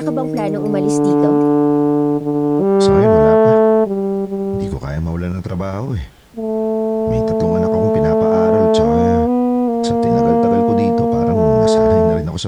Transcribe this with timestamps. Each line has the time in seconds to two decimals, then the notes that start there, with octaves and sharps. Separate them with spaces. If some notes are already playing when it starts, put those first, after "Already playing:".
Already playing: D#3
0.54 D3
2.21 D3
2.61 G3
3.03 A3
3.86 G3
4.27 G3
6.36 A3
8.85 A#3
9.27 B3
9.68 A#3
11.35 A3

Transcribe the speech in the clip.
ka bang planong umalis dito? Sa ngayon, wala pa. Hindi ko kaya mawala ng trabaho eh. May tatlong anak akong pinapaaral tsaka sa tinagal-tagal ko dito parang nasanay na rin ako sa